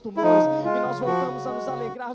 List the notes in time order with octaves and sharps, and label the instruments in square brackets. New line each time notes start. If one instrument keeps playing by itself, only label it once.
[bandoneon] E4
F3 D#4
C#3
G#3 F4
C#3
F3 F#4
C#3
G#3
C#3